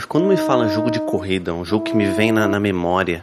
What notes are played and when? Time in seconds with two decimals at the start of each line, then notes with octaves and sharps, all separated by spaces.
0.15 D#4
1.70 E4